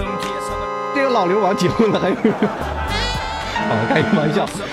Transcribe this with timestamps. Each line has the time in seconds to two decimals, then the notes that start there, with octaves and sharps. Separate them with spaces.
0.05 C#3 G3 G#4 C5 B5
2.76 E5 G5 A5
3.56 E3 G#3 A3 F5 F#5 A5 A#5